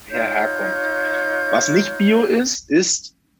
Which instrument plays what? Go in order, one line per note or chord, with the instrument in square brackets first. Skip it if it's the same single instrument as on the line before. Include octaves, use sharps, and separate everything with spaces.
[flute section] D#4 F4 C#5 G6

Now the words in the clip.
hierherkommt. Was nicht Bio ist, ist